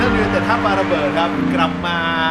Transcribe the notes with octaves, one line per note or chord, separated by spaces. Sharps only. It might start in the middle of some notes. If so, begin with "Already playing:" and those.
Already playing: G2 G3 A#3 F6
F2 D3 F3 A#3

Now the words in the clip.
ทัลยูไนเต็ดห้ามปาระเบิดครับ กลับมา